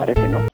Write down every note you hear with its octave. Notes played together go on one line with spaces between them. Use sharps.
A2 A4
A#4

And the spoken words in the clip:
Me parece, ¿no?